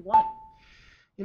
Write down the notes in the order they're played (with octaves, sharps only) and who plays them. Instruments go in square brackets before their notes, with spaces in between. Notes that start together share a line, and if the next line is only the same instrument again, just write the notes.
[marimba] A5